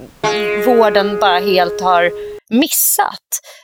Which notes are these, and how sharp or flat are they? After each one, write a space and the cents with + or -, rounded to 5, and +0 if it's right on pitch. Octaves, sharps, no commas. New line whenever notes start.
G#3 +0 F4 +0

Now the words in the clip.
vården bara helt har missat.